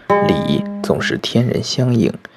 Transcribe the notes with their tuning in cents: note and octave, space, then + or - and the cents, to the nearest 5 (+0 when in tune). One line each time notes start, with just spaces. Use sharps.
G#3 -40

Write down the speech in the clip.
理总是天人相应，